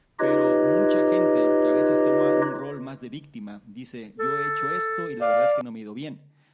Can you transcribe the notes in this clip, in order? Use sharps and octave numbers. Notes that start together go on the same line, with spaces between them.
D#4 F4 G4 B4 C#5 D#5
A4
D5 F5